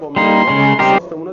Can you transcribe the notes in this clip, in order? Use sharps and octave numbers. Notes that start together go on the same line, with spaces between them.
G3 A#3 D#4 C6
C#3 G#3 C#4
G3 C4 D#4 G4 A#4 C6